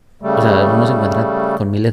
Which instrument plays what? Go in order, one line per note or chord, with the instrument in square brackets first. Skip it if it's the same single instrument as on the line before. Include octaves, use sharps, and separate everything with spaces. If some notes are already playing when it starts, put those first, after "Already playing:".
[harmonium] C#3 G3 A3